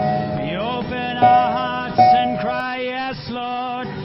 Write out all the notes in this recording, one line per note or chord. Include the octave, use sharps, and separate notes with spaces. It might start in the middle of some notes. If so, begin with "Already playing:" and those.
Already playing: F2 D#3 G#3 D#5 F#5
D#5 F#5
D#5 F#5